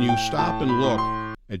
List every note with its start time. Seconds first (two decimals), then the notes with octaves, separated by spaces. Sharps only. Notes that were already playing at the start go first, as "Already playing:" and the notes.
Already playing: A2
0.09 G5
0.38 A2 A5
0.69 B5
0.84 A2
0.98 C6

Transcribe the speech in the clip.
you stop and look at